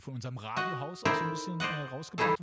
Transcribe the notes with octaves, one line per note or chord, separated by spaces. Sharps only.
F#4 D#5 F#5
D#4 E4 A#4 C5 D5 E5
C5 D5 D#5 F#5
E3 G3 D#4 E4 G#4 A4